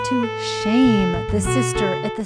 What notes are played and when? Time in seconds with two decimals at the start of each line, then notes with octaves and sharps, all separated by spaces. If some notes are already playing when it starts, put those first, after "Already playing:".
Already playing: A2 B4
0.22 A4
0.84 B2
0.99 C#3
1.14 A2
1.29 F#2
1.44 B2 F#4
1.75 C#3 A4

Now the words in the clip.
to shame the sister at the